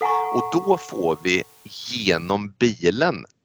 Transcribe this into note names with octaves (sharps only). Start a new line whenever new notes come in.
A4 F#5 G#5 A#5 C#6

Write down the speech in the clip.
Och då får vi genom bilen